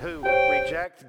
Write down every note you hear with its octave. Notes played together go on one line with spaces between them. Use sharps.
G4 C5 C#5 G5